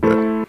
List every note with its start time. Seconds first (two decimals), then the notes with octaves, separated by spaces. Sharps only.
0.03 A3 E4 A4 C5